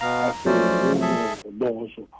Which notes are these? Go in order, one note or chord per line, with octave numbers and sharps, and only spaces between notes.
B2 B3 F5 A#5
F3 F#3 A3 C#4 C5 D5
G#4 A4 E5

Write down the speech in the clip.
hace uno o dos